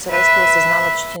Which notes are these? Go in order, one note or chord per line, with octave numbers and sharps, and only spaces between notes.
B4 E5